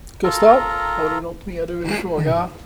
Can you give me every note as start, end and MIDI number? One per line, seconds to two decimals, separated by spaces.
0.24 1.18 65
0.24 1.18 69
0.24 1.18 70
0.24 1.18 82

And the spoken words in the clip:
Gustav, har du något mer du vill fråga